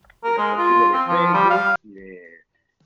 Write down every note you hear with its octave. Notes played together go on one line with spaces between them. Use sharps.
A#4
G#3
F4
C4
F3
G3
F5